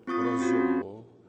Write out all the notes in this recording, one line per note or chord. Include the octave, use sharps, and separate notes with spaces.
C4 F4 C#6 D#6 A6
C4 C#4 F4 F#4